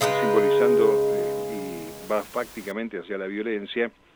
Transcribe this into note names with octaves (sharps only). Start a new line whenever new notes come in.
C#3 G#3 D#4 B4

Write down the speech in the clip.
simbolizando eh, y vas fácticamente hacia la violencia